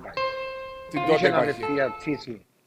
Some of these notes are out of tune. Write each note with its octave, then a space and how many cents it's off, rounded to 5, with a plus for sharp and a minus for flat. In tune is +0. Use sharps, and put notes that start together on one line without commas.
C5 +15
F4 +10
A4 -20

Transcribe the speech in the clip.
πάει. Την Δεν είχε τότε να υπάρχει. απευθεία πτήση.